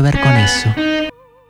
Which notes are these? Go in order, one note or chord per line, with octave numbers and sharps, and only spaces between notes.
C#4
B3
D#4